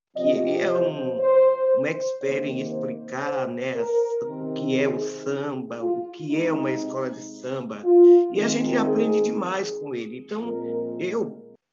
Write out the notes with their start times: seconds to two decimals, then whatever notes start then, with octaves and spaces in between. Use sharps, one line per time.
0.16 C3 F3 C4 D#5
0.67 C5
1.18 C5
2.21 C3 D#3 A#3 C5
2.71 C5
3.23 C5
3.73 A#4
4.24 C3 D#3 C4
4.76 G#4
5.79 F4
6.30 C3 G#3 C4 D#4
7.83 F4
8.34 D#3 G#3 C4
8.85 G#4
10.39 A#2 F3 G#3 C4 A#4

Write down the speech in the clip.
que ele é um, um expert em explicar né, o que é o samba, o que é uma escola de samba, e a gente aprende demais com ele. Então, eu,